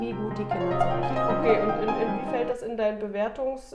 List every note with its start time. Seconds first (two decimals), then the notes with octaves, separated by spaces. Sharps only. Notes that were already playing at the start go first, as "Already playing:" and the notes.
Already playing: A#2 G5
0.12 C3
0.31 G#3
0.51 F3 F5
0.60 C#5
0.71 C3 D#5
0.80 F5
0.90 A#2 G5
1.03 G#5
1.10 C4
1.16 D#5
1.29 G3 D#5
1.44 D#5
1.48 D#4 F5
1.69 D#3 G5
1.88 C4 G#5
2.08 G3
2.28 D#4